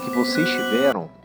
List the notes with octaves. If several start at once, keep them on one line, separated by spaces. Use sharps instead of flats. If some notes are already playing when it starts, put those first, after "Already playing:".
Already playing: B3 C4 D6
B3 B6
C4
F#6
F#4
F#7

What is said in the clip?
que vocês tiveram,